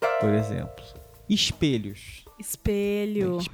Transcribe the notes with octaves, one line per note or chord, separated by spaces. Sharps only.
A#4 C5 D5 E5 F5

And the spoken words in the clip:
por exemplo. Espelhos. Espelho.